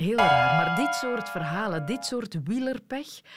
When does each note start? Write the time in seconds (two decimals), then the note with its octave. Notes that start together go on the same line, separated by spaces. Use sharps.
0.18 D5 F5 F#5 G#5 B5